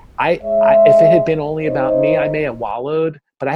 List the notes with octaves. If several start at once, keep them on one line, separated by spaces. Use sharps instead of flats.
G#3 C#5 E5
D#4 E4 C5 C#5 D#5